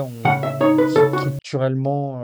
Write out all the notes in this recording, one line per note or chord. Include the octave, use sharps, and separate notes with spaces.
C#3 F#5
E5
D#4 C#5
B4
C#3 A4
F#4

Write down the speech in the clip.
ont structurellement